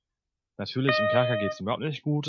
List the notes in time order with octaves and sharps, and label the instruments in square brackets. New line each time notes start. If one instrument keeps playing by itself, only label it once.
[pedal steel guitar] D#5